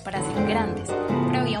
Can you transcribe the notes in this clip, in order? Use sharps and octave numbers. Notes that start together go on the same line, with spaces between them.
A2 D3 E3 F#3 B3
F2 D3 G#3 A4 C5 G5
D4 F#4 G4 A#4 C5 D#5
A2 C#3 F3 A3 B3 C5